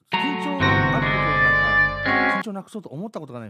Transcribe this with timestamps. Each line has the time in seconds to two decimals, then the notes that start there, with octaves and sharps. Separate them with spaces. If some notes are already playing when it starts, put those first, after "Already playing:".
0.13 F#3 A3 A#5
0.60 G1 A2 C3 E3 F#4 C5 A#6
1.02 D3 G#3 D5
2.06 G#3 C4 C#4 F#4